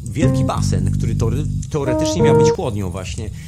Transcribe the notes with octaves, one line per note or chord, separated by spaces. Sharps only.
F#1 C3 C4
G1
D#4
A2 D#3 A3 A#4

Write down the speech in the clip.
Wielki basen, który teoretycznie miał być chłodnią właśnie.